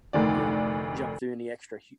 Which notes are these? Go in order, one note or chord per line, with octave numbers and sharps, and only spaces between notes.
F1 D2 D#3 D5